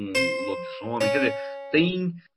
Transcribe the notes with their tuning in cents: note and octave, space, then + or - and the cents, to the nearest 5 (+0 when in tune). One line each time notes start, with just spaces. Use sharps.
C5 +0 C6 +25
C#4 +0 C#5 +0